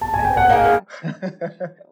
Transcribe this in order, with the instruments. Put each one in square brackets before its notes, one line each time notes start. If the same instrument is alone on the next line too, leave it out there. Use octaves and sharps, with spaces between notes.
[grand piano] A5
G#5
G5
F#5
[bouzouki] A#3 D#4 G#4 [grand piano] F5